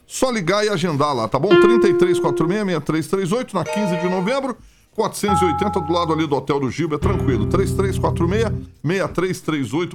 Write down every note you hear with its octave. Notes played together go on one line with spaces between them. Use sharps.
F4
A#4 D#5 A5 C#7
F2 G#5 E6
F1 B1 F2 C3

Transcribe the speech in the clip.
Só ligar e agendar lá, tá bom? 3346-6338 na 15 de novembro. 480 do lado ali do Hotel do Giba, é tranquilo. 3346-6338.